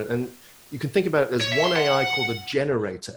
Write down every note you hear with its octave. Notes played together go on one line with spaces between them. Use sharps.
C#5
E5
C6
F#5